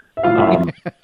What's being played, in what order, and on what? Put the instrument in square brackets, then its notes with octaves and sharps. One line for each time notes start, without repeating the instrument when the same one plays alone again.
[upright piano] E5
A2 F#3 F4 F5
E4 E5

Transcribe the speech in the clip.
Um,